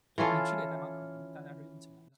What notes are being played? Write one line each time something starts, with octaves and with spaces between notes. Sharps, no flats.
E3 C#4 F4 A4